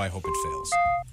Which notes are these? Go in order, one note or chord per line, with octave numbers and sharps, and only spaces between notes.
G4 C6
F5 D#6 C7